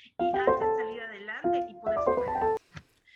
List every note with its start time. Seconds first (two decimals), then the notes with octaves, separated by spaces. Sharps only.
0.19 F4 F5
0.33 G4 G5
0.47 C5 C6
0.61 A4 A5
1.44 F4 F5
1.87 E5
1.96 D5 D6
2.07 C5 C6
2.17 B4 B5
2.28 A5
2.35 G5
2.41 A4 A5